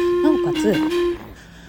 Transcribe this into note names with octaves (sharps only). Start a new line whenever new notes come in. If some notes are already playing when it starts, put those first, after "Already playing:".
Already playing: F4
D#4
D#4
F4